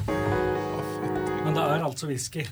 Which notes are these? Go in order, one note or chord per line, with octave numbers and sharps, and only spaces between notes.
G#2 D#3 F#3 G#4 C#5
F#4 B4
F#4
F#4
G#2 D#3 F#3 F#4
F#4
G#4
G#4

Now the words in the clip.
Men det er altså whisky.